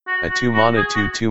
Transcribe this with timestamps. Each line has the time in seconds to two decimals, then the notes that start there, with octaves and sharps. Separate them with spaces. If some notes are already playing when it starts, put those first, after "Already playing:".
0.07 F#4
0.30 F#4
0.54 F#4
0.77 G#4
0.95 F#4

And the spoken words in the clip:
a 2 mana 2 2